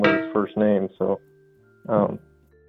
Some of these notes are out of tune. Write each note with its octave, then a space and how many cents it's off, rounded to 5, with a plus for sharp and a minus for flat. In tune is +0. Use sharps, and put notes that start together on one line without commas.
E4 -35 A#4 -10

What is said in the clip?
was his first name, so um,